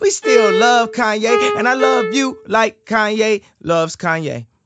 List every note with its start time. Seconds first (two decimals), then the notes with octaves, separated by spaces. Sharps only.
0.24 A4
1.28 G#4
1.80 A4